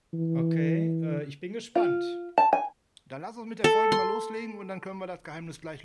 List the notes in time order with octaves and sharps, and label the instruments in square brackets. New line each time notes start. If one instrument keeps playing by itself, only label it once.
[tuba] E3
[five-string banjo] F4
A5
G#5
[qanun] A4
C6